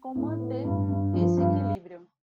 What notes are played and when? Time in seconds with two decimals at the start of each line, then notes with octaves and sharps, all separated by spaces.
0.15 A2
0.40 B3
0.64 G2
0.89 G2
1.13 F3
1.37 G2